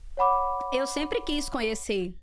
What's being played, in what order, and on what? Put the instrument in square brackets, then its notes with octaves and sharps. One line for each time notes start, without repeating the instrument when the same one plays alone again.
[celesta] C#5 F#5 B5 D6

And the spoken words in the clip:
Eu sempre quis conhecer.